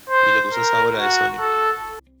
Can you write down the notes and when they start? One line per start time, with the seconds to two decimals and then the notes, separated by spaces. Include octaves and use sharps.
0.10 C5
0.53 A#4
0.96 F#4
1.40 A4